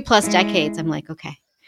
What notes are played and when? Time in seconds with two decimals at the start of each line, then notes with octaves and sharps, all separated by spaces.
0.22 G#3 E4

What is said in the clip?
plus decades i'm like okay